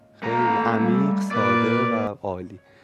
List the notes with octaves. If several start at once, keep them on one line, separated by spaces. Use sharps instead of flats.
A3 A#3 A#5
G3
A#2 A#3 B4 D5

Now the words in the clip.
خیلی عمیق ساده و عالی.